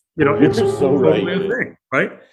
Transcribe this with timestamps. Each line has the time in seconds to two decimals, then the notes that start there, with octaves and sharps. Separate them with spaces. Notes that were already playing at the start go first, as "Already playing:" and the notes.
0.21 A2 G#4
0.41 G4
0.51 A2
0.60 G4
0.80 F#3 G4
1.09 F#3